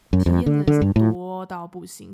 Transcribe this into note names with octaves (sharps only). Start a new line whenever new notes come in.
F#2
F2
D3
D3
G2
A2